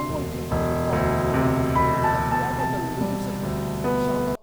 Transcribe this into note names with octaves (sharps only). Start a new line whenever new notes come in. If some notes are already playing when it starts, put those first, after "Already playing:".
Already playing: D2 C3 C6
E1
E1
D2
C3
E1 B5
A5
E1
A5
C3 A5
G3
D2
B3